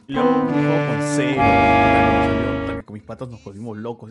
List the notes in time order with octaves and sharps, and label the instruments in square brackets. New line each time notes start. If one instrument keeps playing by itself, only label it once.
[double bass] B3 C4
[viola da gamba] D3 [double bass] D4
[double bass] G#1 D#2 [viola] A#3 C#4 [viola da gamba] E4 [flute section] F5 G#5 D6